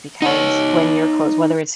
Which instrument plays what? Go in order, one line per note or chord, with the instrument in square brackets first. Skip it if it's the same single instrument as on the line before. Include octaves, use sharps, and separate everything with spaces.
[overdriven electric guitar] D#4 C#5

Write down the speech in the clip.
because when you're close, whether it's